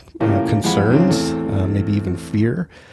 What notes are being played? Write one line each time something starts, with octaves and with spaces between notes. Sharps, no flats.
A2 C#3 E3 A#3 F4 G4
F2 E3 G#3 F4 F#5 B5
C#2 G#2 C#3 E3 F#3 C4
E2 A2 E3 A3 C4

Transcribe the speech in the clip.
uh, concerns, uh, maybe even fear,